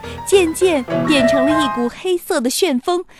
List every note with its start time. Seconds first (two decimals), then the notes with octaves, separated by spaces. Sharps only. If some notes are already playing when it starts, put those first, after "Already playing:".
0.88 B2 E3
1.05 E6 A#6 B6
1.16 E5
1.49 G#5 C6 G6